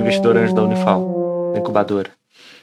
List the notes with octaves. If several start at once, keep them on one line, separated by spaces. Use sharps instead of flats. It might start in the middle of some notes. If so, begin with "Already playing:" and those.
Already playing: G3
F#3
F3